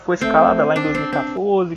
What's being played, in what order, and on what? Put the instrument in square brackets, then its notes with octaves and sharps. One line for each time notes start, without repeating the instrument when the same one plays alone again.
[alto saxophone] A3 [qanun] C4
[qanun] D4
C4
C4